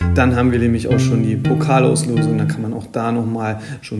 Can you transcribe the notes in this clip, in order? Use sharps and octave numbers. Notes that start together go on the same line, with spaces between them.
F2
C3
D#3
D#3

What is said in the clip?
Dann haben wir nämlich auch schon die Pokalauslosung, da kann man auch da nochmal schon